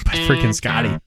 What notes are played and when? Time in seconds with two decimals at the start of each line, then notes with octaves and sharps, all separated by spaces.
0.14 E3
0.68 D#2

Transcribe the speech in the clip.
But freaking Scotty.